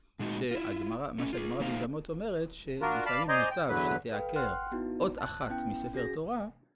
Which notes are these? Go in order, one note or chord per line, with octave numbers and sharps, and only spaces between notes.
A#2 G#3 D#4 F#4
E4 F4
A3 C#4
F4 G#4
A3 A#3 D#4 C5 F5
D4 F4 F#4 A#4
D5 F5 A5 B5
C5 D5 D#5 G#5 A#5 C6
G5
E2 D3 F#3 B4
A4 B4 F5 G5
F#5 G5 C6 F6 F#6
B3 D#4 E4 F#4
A5 F#6
B3 C#4 E4 G5
C#4 F#4 G#4 A#6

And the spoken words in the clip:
שהגמרא, מה שהגמרא ביבמות אומרת, שלפעמים מוטב שתעקר אות אחת מספר תורה